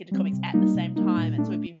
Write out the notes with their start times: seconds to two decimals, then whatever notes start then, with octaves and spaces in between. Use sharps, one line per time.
0.11 G3 C4
0.33 C3
0.54 G3 A#3 D#4
0.75 C3
0.96 G3 A#3 D#4
1.17 A#2
1.38 A3 D4